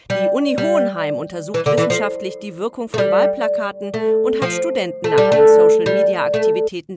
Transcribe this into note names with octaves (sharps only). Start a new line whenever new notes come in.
G3
G3
E3
D3
E3
F3
A3
G3
A3
F3
A3
G3
A3
G3
A3